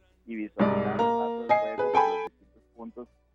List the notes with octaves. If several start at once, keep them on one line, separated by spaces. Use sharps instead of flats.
C2 G#2 D5
A#3 A#5
D#5 G#5 C7
G#4 B4
A4 G5 G#5 B5